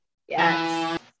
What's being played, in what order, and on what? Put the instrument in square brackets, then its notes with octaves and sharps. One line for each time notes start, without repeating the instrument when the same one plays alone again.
[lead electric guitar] F3
E3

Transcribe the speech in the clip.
Yes.